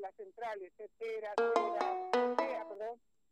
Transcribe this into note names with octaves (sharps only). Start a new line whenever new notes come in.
A#3
F4
F#4
B3
E4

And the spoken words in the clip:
las centrales, CETERA, CERA, CEA, perdón,